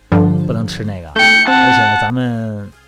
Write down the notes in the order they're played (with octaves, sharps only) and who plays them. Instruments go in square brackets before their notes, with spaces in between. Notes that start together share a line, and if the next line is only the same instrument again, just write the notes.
[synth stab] G2 D3 F3
[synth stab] A3 G5 [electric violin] G6 C#7
[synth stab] C4 [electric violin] F#5 A5